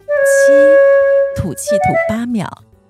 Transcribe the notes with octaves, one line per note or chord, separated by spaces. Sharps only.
D5
C#5
D5
F#5
E5